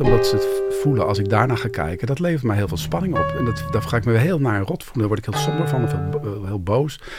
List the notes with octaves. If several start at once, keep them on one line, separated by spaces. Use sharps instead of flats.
G4 G#4 C5 D#5 G#5
E1 D#3
C#5
D3 G3 G#4